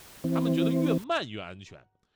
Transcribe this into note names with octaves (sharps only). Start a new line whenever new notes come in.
E3 C4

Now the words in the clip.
他们觉得越慢越安全。